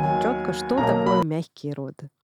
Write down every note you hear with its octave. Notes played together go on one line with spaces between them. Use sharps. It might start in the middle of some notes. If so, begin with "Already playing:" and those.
Already playing: D#2 D#3 F#3 B3 G#5
B1 B2 F#3 A#3 A#5
B5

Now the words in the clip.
четко, что такое мягкие роды.